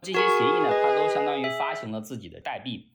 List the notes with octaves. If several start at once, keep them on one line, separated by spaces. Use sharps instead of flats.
F#4 G#4 A#4 C#6
B4 D#5
E5